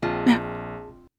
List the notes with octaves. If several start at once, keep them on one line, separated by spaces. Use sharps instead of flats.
A#1 C4 F4 G#4 D#5 A5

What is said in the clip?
Ja.